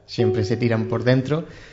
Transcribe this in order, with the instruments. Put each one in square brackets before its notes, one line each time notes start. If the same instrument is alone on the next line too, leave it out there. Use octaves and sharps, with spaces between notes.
[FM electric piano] F#4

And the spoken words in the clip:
Siempre se tiran por dentro,